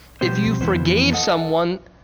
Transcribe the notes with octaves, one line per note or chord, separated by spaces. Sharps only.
B2 F3 G3 C4 C5
F2 C#3 E3 B3 C5
A4 D#5 F#5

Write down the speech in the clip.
if you forgave someone